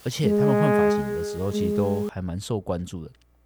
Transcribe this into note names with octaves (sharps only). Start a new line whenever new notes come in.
G#3
G#3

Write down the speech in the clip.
而且他们换发型的时候，其实都还蛮受关注的。